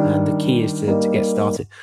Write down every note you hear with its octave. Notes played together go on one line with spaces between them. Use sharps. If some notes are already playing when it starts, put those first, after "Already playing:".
Already playing: D#3 G3 D4
G3 A#3 D#4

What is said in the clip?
And the key is to, to get started.